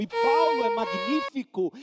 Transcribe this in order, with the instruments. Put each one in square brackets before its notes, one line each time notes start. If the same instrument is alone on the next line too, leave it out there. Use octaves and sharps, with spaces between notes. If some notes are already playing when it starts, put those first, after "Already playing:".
[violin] A#4
C#5